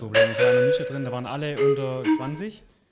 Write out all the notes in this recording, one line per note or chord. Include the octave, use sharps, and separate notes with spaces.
C#5
B4
G#4
D#4